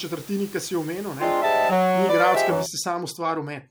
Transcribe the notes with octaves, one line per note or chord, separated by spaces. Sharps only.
G#3 C4 D4 F4
G#2 G3 G#3 E5 A5
F#3
B4 D5
F3 G#3 G4 E5
F#2 E3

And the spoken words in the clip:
četrtini, ki si omenil, ne, ni igralec, ki bi se sam ustvaril met.